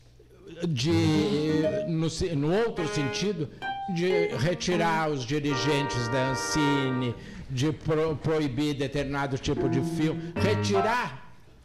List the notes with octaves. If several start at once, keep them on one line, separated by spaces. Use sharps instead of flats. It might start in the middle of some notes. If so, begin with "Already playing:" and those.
G#2
D#3
G#3
C#4
D4
D#5
G#3
G5
G#4
A#3
G#3
G2 D#4 G4 A#4
E3 F3
G#2 G#3 D5 E7
F5 G5 C6 E6